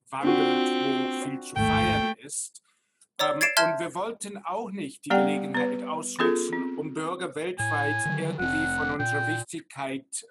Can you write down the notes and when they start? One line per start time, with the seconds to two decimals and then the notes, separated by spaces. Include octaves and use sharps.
0.23 C4 D4 F4 F#4
1.57 A1 D#2 G#2 A3 G5
3.19 C#5 D5 A#5 E6
3.41 G#6 A6 C7 D7 E7
3.57 E5 A5 C6 F6 G6 G#6
5.10 G3 B3 G4 D5 F#5 G5
5.55 B3 B4
6.19 B3 C#4 F4 G#4 A4
6.53 C4
7.59 A2 G#5
8.05 D3 D#3 F#3
8.39 F1 C4 F#5
8.99 A#2 G5